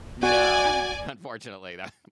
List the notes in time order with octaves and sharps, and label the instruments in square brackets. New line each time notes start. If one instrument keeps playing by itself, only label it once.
[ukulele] F#4 [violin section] D5 G#5